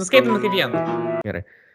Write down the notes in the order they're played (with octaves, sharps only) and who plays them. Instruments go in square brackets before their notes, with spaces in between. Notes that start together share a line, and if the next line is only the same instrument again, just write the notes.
[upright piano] B2 [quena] C#6
[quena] B5
B5
[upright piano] E3 [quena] E5
[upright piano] A#2
[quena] E5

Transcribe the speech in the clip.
Nuskaitom kaip vieną. Gerai.